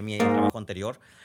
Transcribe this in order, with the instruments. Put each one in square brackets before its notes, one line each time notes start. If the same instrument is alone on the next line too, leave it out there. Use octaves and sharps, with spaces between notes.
[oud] G#2 [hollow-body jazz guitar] A#3